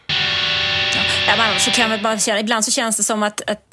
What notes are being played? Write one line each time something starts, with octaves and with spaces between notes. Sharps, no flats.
G3 F#4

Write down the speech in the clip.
Ja, ja, men annars så kan jag bara ibland så känns det som att, att